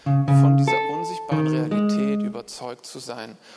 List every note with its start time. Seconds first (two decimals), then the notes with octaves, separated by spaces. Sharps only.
0.06 C#3
0.28 C#3
0.68 A4
1.32 D#3
1.71 G#3